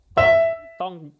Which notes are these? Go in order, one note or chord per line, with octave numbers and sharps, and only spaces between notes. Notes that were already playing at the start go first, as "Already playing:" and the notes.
E5